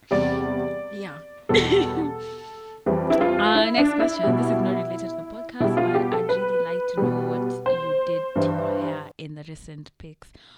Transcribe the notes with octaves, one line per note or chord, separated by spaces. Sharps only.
E2 C3 G3 D5
E2 B2 G3 A4
F2 E3 G3
E4
F4
E4
D4
E4
B2 G3
B2 G3 E4
F4
G4
A4
B4
B2 G3
C5
G2 E3 G3